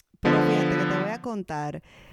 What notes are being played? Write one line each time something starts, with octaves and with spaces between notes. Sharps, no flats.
D3 F3 B3